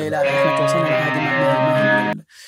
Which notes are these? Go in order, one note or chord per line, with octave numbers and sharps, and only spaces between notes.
C#5
C5
C#3 C#5
D#5
C3
C3 F5
C#5
D#5
G#2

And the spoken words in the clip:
اي لا لا إحنا تواصلنا لا هذه ما, ما هي ما هي من ال